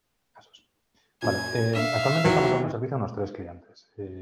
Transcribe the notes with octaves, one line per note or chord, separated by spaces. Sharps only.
F#2 A#2 G#6
D4 E5 F5
D#2 E3 F#3